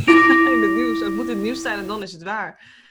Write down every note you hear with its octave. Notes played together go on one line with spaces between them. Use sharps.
E4 D6 A#6 D7 F7